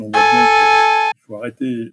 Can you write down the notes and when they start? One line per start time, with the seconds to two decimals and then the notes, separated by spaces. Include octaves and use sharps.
0.14 A4 G#5